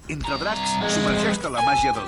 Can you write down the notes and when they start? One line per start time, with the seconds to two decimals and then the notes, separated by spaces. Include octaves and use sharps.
0.25 C2 A#5
0.80 F2 G#3
1.58 G#5